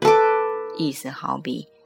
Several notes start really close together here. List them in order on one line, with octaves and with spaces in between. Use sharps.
B4 A4 D6